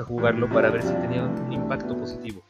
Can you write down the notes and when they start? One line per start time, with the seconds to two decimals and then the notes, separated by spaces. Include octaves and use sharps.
0.18 A2 E3 G3
0.51 F2 C3 G3 D4 F4
0.83 F2 C3 G3 D4 F4
1.16 C3 E3 A3 D4
1.49 C3 E3 A3 D4
1.83 B2 B3 E4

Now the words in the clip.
a jugarlo para ver si tenían un impacto positivo,